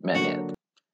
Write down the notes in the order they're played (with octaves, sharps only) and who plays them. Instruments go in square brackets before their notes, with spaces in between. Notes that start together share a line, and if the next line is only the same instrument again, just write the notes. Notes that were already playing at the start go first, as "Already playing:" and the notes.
[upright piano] D3 F#3 A#3 D4 [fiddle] F#4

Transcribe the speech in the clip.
menighet.